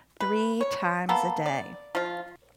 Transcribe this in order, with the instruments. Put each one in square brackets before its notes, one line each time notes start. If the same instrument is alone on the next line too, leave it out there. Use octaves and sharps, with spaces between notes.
[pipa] B4
C#5
A#3 B3 A4
D5
F3 F4